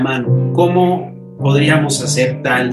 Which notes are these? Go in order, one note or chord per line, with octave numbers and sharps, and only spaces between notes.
C3 F#3 B3 D4 F4 A#4
C#3 G3 C4 D#4
D3
D3
F3 G#3 C#4 F4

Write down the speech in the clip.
mano, ¿cómo podríamos hacer tal